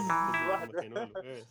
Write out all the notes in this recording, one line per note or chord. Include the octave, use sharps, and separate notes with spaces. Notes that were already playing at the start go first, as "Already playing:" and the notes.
Already playing: A#5
E3
E4